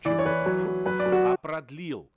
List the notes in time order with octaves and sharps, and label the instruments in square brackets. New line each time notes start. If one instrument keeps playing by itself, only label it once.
[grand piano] E3 D5
C#5
E3 B4
F#3
F#3
F#3 B4
D5
F#3
F#4